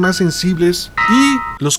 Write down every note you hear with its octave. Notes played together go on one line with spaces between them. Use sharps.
F#6
A#5 C6 D#6 E6 A#6 B6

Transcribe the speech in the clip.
más sensibles y los